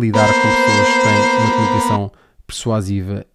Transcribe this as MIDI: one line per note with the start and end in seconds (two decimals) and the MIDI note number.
0.14 1.96 58
0.14 1.96 59
0.14 1.82 72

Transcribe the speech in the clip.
lidar com pessoas que têm uma comunicação persuasiva